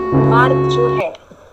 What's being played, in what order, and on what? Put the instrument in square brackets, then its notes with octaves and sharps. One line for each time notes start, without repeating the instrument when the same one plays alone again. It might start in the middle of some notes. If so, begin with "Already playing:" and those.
Already playing: [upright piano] C#2 C#3 A3 [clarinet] F#4
[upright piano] C#2 C#3 A3 E4 A4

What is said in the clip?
मार्ग जो है,